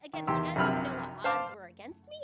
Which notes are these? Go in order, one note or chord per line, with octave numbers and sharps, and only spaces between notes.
D#3
E2 D#3 G4 C6 E6
A#1 F#2 C3 B5 F6
C5 F5 A5 D6